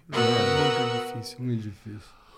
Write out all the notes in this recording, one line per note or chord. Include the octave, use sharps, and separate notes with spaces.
B3 F#4 A#4 F#5 E6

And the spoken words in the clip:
Não é, vai. é muito difícil. Muito difícil.